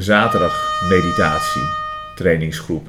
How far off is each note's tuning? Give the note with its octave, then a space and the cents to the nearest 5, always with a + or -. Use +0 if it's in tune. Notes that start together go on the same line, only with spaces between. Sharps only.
D#5 -15